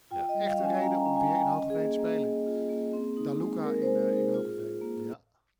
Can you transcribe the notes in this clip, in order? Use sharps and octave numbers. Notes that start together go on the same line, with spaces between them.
F4 G5
D#5
G3
F5
C#4
G#5
C#4 A#5
A#5
C#4
G#5
C#4
G5
C#4 D#5
G#4
A#3
A#3
G#4
A#3
F4
A#3
C4
D#4
G#3
C4 A#4
C5
G#3
C5
D#4
G#4
F4
F4
A#3